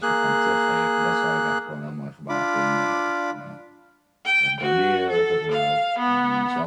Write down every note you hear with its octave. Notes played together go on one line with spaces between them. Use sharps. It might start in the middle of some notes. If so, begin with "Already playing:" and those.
A#3 G#4 F#6
D4 F4 B5 D6
G5
F#4
A4
F5
B3